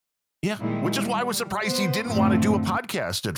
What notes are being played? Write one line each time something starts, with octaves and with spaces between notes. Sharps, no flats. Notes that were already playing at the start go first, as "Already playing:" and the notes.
A#2 D#3 G3 G#3 E4
G3
B3 C5
F#2 A2 D3 F3 A3 C4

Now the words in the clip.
Yeah, which is why I was surprised he didn't want to do a podcast at